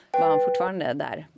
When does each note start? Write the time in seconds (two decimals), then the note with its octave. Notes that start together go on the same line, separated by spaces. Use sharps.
0.14 B4 G5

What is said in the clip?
var han fortfarande där.